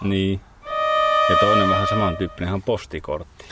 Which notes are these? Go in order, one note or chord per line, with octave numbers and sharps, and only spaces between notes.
D5 D#5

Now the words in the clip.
Niin. Ja toinen vähän samantyyppinen on postikortti.